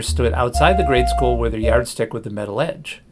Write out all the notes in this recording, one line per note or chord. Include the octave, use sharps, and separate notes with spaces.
D#2
C#2 F5
A#1
C#2 D5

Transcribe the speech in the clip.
stood outside the grade school with her yardstick with the metal edge.